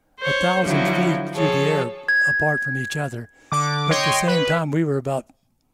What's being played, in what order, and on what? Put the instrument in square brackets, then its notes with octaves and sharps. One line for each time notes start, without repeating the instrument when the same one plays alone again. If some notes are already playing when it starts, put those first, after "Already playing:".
[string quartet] C5 C#5
D3 F3 F#3 E4
F3 G#4 A4 C#5
[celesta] G#6
[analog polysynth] D3 D6
C#5 D#5 G5 C6
B4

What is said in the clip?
a thousand feet through the air apart from each other. But at the same time, we were about